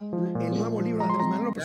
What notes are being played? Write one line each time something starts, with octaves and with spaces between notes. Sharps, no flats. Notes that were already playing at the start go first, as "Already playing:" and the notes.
Already playing: G#3
F3
A#2
A#2
F3
G#3 A#5
C6
C4 A#5